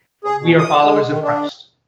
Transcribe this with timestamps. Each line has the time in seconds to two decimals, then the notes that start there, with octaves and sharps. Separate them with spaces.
0.24 G#4
0.41 B2
0.59 D#6
0.84 G#3
1.10 D#3
1.23 D4